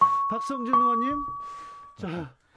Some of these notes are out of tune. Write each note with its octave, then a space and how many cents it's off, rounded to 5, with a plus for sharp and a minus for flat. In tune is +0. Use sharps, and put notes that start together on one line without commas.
C#6 +0
C#6 +45